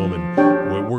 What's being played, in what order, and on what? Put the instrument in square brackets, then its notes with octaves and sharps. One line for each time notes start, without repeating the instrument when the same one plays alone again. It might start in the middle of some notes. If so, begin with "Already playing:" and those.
Already playing: [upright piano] F3
[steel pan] D4 G4 C#5 G5